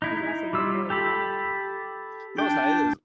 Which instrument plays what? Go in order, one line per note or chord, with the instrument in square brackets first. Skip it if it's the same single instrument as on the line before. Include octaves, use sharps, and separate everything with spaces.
[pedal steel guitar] D#4 E4
G3 F4 E6
G4 A4 B5
[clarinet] D4 [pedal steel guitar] G5